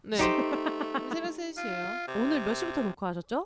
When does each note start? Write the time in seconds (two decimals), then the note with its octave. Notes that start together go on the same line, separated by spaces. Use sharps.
0.19 A3 D#4 G4 C5
1.57 F4
2.08 C3